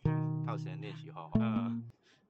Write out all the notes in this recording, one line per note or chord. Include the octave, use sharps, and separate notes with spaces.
B2 D#3
A#2 A3
A#3